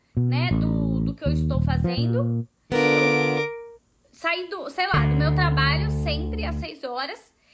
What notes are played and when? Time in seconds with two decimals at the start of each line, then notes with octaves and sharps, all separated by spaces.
0.17 B2
0.51 A1
1.26 D#2
1.55 D#1
1.84 F3
1.97 A#2
2.72 D3 B3 F4 A#4 D6
4.94 D2 D3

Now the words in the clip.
né, do, do que eu estou fazendo. Eu saio do, sei lá, do meu trabalho sempre às 6 horas